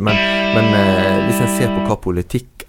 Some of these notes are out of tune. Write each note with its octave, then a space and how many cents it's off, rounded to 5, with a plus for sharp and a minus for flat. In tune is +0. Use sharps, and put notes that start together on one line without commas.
G3 +10 E4 +0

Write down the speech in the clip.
men, men hvis en ser på hva politikk